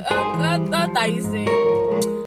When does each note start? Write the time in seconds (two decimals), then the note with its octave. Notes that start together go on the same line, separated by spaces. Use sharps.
0.11 G#2 G#4 C5
0.34 E3
0.56 G3
0.79 F3
1.02 G#3
1.24 G#2
1.47 G#2 A#4 C#5
1.69 F3
1.91 G#3